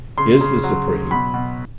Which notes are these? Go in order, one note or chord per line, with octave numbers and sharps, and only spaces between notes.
C#3 C6
C#3
F#3
F#3
B2 B5
B2